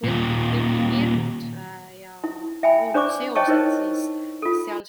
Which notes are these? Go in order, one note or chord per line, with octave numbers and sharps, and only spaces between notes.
D#2 A#2
E4
E5 G5 G#5 B5
D4 C5 D5 C#6 D6
C5 C#5 D#5 G5 A5 C#6
D#4 E4 A#4 C5 D#5
F4 A4